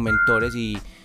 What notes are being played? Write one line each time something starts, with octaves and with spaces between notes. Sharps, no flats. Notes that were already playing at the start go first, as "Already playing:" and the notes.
F6 F#6 C7